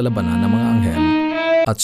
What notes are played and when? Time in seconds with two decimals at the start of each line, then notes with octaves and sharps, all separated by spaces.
0.10 A#3
0.92 D#4
1.34 E4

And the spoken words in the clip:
labanan ng mga anghel at